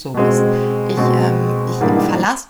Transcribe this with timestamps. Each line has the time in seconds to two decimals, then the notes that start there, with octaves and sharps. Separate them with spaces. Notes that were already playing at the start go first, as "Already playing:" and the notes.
0.14 B2 G#3 C4
0.97 B2 G#3 C4
1.81 G#2 E3 G3 A#3 D4